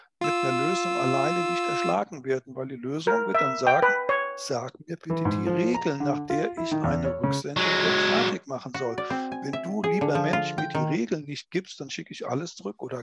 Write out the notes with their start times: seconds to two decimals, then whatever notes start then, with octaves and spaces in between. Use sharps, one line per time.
0.21 F4 E6
3.07 A#4
3.35 E5
3.67 G5
3.82 B4
4.09 C#5
5.10 E3
5.25 G#2
5.47 F3
5.74 A#5
6.00 D3
6.30 F4
6.57 E4
6.71 D#3
6.84 E2
7.05 C#5
7.24 C#3
7.57 F#3 G#3
8.74 F#4
8.98 D5
9.10 C4
9.32 G#5
9.53 E5
9.84 G#4
10.01 D3
10.15 F3
10.33 F4
10.58 G5
10.75 D#3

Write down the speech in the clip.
mit einer Lösung alleine nicht erschlagen werden, weil die Lösung wird dann sagen, sag mir bitte die Regeln, nach der ich eine Rücksendung jetzt fertig machen soll. Wenn du, lieber Mensch, mir die Regeln nicht gibst, dann schicke ich alles zurück oder